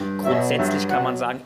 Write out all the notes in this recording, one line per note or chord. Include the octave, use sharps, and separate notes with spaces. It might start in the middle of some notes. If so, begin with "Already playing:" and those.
Already playing: G2
B2 F#3 E5
G2 F#3 E5
B2 F#3 F#5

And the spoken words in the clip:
Grundsätzlich kann man sagen,